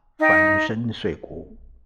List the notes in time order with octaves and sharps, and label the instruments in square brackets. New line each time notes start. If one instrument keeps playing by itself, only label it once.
[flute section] D#4 G5